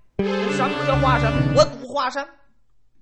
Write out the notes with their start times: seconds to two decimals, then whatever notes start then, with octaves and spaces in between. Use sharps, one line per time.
0.19 G3 G#4 A4 C5
0.49 C#3 D4
0.93 C2
1.34 A#1 B2 D#3